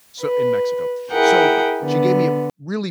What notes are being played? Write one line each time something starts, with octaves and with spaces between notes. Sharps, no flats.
B4
E4 G#4 A#4 F#5 G5
D3 B3